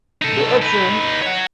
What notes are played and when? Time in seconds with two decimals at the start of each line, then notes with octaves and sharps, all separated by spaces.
0.22 D#4 A4
0.61 D#4 B4
1.22 C#5 F#5